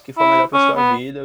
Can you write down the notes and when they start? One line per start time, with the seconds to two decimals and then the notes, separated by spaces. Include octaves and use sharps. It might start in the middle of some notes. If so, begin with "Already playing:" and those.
0.18 E4
0.53 C#4
0.76 B3